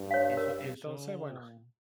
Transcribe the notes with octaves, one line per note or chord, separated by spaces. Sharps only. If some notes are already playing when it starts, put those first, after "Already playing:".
Already playing: G2
C#5 F5
A#4